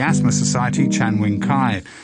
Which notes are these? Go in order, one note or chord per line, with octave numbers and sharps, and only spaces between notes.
F#2 D3 G3 B3
E3 G3 A#3 D#4
E2 B2 G3 B3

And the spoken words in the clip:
Asthma Society, Chan Wing Kai.